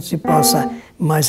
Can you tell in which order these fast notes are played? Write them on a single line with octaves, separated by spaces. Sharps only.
B3 G4 A#3